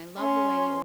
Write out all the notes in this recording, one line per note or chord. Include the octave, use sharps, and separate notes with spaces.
C#4 C6